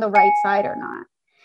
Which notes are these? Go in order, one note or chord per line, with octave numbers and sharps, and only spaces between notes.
G#5 C#7